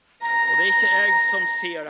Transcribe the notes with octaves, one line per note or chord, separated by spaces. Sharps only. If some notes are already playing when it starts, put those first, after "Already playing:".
A#5 A#6